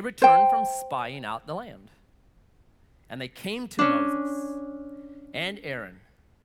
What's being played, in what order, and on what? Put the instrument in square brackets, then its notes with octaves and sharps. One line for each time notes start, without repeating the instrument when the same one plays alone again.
[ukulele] C5 G5
C#4 D4